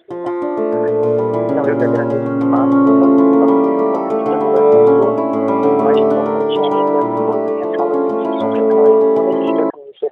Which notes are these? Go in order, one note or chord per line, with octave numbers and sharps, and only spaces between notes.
F3
F3
D4
A3
A#2
A#2
A#2
G3
E3
C#3
A#2
A#2
C#3
C#3
C#4
F3
C#4
C#4
A3
F4
E3
A#3
G3
G4
A3
A4
A3
D3
G3
G3
A#2
C#4
A3
E4
A2
G3
D3
A3
G4
D4
A#4
A#4
G3
G3
E4
A#2
A3
G4
A3
F3
F4
C#4
A3
E4
A2
A2
G3
G3
C#4
E3
F3
E4